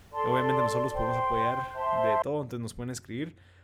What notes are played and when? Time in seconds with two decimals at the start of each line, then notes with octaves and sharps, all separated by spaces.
0.11 A4 D5 A5 C6
0.92 C5 G5 C6
1.74 C5 E5 A5 C6